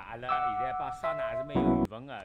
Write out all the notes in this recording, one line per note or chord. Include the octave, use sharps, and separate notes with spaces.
F#5 D6 E6
E5 C6
C2 F#3 A#3 B3 C#4 E4